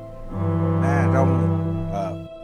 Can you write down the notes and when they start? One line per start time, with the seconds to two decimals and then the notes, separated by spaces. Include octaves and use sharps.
0.31 G2 E3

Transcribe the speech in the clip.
อืมแม่ต้องเออ